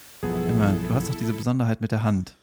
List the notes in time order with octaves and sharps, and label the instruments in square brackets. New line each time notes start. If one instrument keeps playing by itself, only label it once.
[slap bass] B1 G2 [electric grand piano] F3 B3 G#4 [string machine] E4 A4